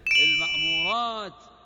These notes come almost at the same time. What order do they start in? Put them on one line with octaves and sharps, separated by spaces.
E7 D7 F#7